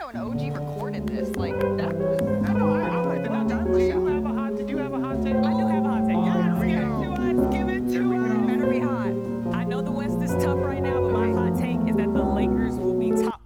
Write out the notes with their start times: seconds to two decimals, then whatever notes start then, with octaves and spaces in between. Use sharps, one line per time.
0.13 A#2
0.34 D3
0.55 D3
0.76 G#3
0.96 D2
1.17 G3 C5
1.37 G2
1.51 B4
1.58 G3 C5
1.79 E3
1.99 G3 C#5
2.21 G#2
2.27 C5
2.41 G#2
2.55 B4
2.62 D#3
2.83 F3 B4
3.03 C#3
3.24 A3
3.45 D#2
3.65 F#3 C#5
3.87 F#3
4.07 D2
4.28 A3
4.48 G#3
4.69 C3
4.90 C3
5.10 D2
5.31 A2 C5
5.52 A2
5.73 G3
5.94 A2
6.14 F3
6.35 F3
6.56 D2
6.76 D3
6.97 C#2
7.18 B2
7.38 C#2
7.59 B2
7.80 B2
8.00 B2
8.21 A3
8.42 B2
8.63 A#2 C5
8.84 A#2
9.04 G3
9.26 A#2
9.46 F3
9.67 G#3
9.87 A#2
10.08 F3
10.29 F#2 B4
10.50 C#3
10.56 C5
10.70 F#2
10.84 B4
10.91 F#2
11.12 A3 A#4
11.32 F3
11.53 E2
11.74 A3
11.94 G3
12.15 C#2
12.36 B2
12.57 B2
12.78 F#3
12.98 A3
13.11 A4